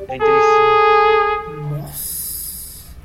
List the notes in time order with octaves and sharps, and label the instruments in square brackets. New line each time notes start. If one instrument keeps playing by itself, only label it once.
[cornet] G#4 [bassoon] A4